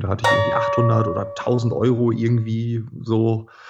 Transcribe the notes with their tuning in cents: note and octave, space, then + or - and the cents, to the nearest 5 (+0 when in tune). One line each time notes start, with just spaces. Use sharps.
C#5 +45 A#5 +0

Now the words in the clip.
Da hatte ich irgendwie 800 oder 1000 Euro irgendwie so